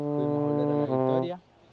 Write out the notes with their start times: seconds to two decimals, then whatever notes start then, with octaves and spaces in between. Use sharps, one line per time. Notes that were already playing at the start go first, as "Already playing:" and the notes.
Already playing: D3
0.88 C3